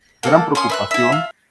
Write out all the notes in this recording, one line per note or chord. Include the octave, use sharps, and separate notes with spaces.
A#3 A4 F#5
C#4 G#5 C6 D#6
B4 E5 F#6
E4 E5
F4